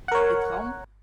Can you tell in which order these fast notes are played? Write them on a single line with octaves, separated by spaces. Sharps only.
F#5 A#4 C#5